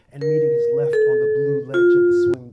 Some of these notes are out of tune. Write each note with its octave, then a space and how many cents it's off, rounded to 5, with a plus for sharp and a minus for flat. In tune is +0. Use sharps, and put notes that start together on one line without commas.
A#4 +20
A4 -35
F4 +10